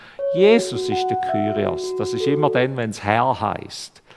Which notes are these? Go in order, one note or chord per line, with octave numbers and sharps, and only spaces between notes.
C#5
F#4
F#4
F#4
F#5
F#5
E5
F#4
F#4
F#4
F#4
A4
F#4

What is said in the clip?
Jesus ist der Kyrios. Das ist immer dann, wenn es Herr heißt.